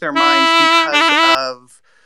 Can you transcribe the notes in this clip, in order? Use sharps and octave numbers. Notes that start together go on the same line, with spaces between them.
E4
D4
E4
D4
E4